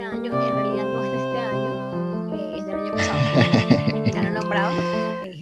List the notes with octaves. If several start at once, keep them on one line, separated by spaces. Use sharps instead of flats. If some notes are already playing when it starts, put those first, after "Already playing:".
Already playing: G3
A#3
C3 D5
C3
G3 C5
C3
C3
G3
C3
G3
F3
A3
D#4
D#4
D#4 D5
A3
D3
F3
A3
D3
A3
F3
F3 C5
F3
F3
A3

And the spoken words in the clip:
año, en realidad no es de este año, eh, es del año pasado. ya lo he nombrado. Es